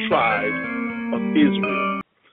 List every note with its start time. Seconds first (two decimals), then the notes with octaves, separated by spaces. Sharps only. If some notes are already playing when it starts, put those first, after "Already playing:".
Already playing: A3
0.11 E3 D5
0.21 C#5
0.30 C5
0.37 C4 C#5
0.64 A#3
0.90 A#3
1.16 G3
1.42 G3
1.63 D#5
1.68 C#4 D5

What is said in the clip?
tribes of Israel.